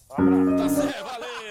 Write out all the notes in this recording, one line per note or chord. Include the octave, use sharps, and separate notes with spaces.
F#2 A#4
D#5
D3
D5